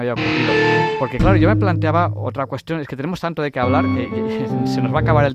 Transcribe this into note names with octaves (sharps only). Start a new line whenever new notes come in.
D#3 F4
A4
G#2 E3
G2 C4 C#6
A3
C3 G3
D2 A#2